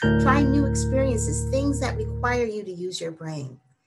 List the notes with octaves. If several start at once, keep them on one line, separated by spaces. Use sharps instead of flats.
D2 A2 A#4 A#5 G6